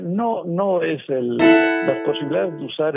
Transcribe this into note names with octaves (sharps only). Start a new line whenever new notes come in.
E4 A4 F#5